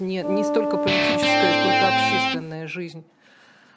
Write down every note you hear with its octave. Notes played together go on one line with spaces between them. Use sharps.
D4
F#3 A3
A2 C4 G5